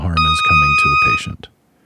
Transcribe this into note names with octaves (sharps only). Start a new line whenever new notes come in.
D#6